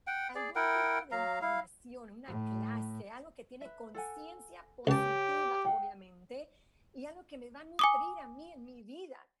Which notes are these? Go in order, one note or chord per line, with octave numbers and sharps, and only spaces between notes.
F#5 G5
G#4 D5
E4 A#4 F#5 G5
F#3 F5 A#5
E4 F5
A2
B4 E5
A4 F#5 G#5
C#2 G4 C#5 G#5 A5
G#4 F#5 G5
G#5 D6 D#6